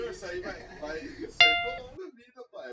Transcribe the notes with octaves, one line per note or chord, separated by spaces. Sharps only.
F5